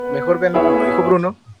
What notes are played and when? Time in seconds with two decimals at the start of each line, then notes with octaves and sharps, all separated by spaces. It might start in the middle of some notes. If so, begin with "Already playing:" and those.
Already playing: B3 B4
0.54 B3 E4 G#4 C#5 E5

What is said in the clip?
Mejor véanlo como lo dijo Bruno,